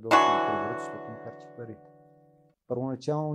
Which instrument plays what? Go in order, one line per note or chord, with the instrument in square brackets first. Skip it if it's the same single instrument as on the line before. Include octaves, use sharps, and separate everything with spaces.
[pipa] D3 E3 F#3 F#4